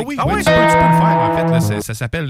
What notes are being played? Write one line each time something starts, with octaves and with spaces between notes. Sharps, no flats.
C#2
E3 D#4
G#2